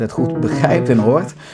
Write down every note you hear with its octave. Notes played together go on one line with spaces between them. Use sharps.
E3
D#3
C#3
B2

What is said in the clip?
het goed begrijpt en hoort.